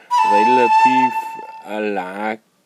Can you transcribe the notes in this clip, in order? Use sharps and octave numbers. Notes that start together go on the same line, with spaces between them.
B5
A5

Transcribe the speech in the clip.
relativ allein